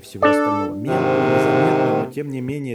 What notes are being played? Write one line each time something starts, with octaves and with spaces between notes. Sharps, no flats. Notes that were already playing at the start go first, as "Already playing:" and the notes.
D4 A4 D5
G#2 C3 D#3